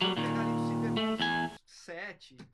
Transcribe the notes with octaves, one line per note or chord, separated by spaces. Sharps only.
F#3 G3
A#2 D#3
A3
E2 G#5